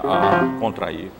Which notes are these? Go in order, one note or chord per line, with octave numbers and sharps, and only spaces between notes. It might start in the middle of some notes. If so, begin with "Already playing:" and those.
C#3
F3
G2
F3
C3